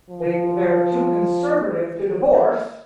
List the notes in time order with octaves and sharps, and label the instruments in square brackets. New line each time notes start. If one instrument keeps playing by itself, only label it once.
[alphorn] F3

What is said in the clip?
They, they're too conservative to divorce,